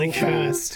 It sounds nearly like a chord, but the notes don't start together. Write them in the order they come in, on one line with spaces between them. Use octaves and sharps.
F5 G4 F4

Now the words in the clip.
could. fast.